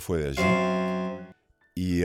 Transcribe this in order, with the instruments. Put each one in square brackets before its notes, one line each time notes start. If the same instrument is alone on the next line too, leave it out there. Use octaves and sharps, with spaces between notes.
[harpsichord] F#2 C4 F5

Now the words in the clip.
fue de allí. Y